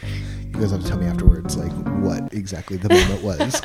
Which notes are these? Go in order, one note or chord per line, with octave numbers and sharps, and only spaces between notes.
G1
F#2 D#3
F#1 B1 F3
E1 D2 F#3
C#3 A#3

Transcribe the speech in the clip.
You guys have to tell me afterwards, like what exactly the moment was.